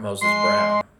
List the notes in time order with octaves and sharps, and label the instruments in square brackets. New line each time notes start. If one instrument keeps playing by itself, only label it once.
[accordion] G#3 [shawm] C6